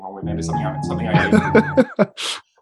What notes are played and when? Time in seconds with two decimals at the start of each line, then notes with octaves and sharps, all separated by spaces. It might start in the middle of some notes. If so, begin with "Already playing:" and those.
0.23 E2
0.53 D3 G#5
0.83 F2
1.14 F#2 G#5
1.44 D3 A5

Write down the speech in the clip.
wrong with me. There's something. Something I ate.